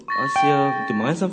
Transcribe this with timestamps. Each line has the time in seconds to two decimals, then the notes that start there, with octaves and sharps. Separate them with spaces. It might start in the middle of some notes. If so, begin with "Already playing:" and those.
0.08 C#6 A6 A#6
0.36 G5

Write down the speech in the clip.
als ihr gemeinsam